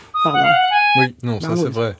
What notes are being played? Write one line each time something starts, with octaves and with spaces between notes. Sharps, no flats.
D#6
F#5
F5
F#5
G#5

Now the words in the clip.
pardon. Oui, non, ça Ben c'est oui, vrai.